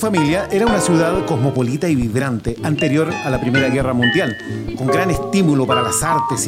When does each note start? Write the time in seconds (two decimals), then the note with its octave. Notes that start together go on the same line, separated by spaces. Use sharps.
0.17 A#4
0.67 C4 C#4 D#4 A4 B4 C5 F#5
2.79 D#5 F7
3.10 G#5 A5
3.55 C3 G#4 G#5 F#6 C7 F#7
4.02 A6 A#6 F#7
4.88 G4 G#4 C#5 F5 C#6
5.70 A4 B5 D#6 E6 G6 F7
6.06 A#5 C6 D6